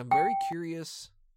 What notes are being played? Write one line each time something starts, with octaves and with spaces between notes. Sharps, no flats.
G5